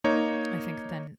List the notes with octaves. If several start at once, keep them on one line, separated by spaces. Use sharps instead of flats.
A#3 D#4 C#5